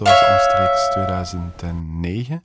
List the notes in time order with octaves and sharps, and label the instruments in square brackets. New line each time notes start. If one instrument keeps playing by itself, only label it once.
[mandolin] C#5 E5 F5